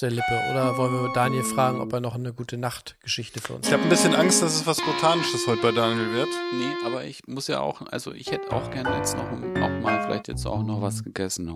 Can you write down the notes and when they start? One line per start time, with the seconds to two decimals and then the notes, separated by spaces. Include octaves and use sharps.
0.18 F#5
0.63 C4 C#6
1.23 A2
3.63 G#3 A#3 C4 C#4
4.79 F4 B5
8.27 G4
8.51 A#1
8.85 G1 D4 B4 A5 F#6
9.43 F#3
9.55 F#2 C#3 A6
9.85 G#3 F5 C#6 G6 C7 D#7
10.33 B1
10.55 A2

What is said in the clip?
der Lippe oder wollen wir Daniel fragen, ob er noch eine gute Nachtgeschichte für uns Ich habe ein bisschen Angst, dass es was Botanisches heute bei Daniel wird. Nee, aber ich muss ja auch, also ich hätte auch gerne jetzt noch auch mal vielleicht jetzt auch noch was gegessen